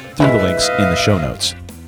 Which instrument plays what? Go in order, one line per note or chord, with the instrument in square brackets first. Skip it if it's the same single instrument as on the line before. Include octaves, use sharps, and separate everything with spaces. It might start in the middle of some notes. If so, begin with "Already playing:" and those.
[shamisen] G#3 D#4 E4 [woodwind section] B4 E5
[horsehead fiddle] D#5 F5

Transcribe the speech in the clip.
through the links in the show notes.